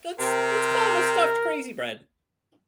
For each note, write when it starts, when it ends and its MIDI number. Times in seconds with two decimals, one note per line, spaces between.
0.20 1.53 48
0.20 1.67 70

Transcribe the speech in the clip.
Let's let's call him a stuffed crazy bread,